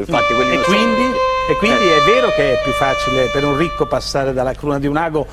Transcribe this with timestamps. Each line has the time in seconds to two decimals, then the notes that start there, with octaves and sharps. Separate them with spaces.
0.14 D5
0.64 C5
1.14 C5
1.64 D5
2.14 D#5
2.64 D5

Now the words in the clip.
Infatti, quelli Mm. E non sono quindi? ricchi. E quindi Eh. è vero che è più facile per un ricco passare dalla cruna di un ago